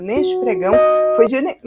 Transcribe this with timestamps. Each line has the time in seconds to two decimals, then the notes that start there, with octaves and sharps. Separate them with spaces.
0.17 F#4
0.73 D#5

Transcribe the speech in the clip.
neste pregão. Foi